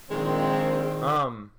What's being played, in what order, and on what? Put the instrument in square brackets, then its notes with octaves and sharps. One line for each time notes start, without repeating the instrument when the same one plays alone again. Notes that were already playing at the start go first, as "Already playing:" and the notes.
[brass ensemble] A#1 C4 [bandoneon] D#3 [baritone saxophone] G#3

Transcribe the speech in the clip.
Right. Um.